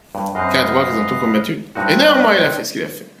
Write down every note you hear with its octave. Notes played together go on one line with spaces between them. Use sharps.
G2
F#2 C4 B4 D#5 F5
G2 C4 D4 D#4 F#4